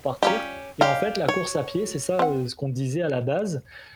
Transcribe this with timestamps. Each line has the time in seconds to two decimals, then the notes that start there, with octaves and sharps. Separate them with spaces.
0.23 G3 C#4 F4 G4 A#5
0.81 D3 D#4 G4 F5
1.28 C#5
2.19 C4 F#5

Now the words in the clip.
partir. Et en fait, la course à pied, c'est ça ce qu'on disait à la base.